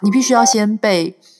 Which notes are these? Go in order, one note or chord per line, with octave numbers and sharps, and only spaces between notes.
F#4
C#5 G5 A#5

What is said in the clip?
你必须要先被